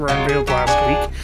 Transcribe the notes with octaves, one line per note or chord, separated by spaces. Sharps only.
F#3 G#3 F4
G#4
F#3 G4
D4 F#4 G#4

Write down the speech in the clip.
were unveiled last week.